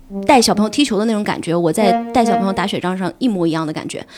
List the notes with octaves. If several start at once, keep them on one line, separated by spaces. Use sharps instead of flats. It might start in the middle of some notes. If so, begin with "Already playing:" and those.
G3
G#3
A#3
A#3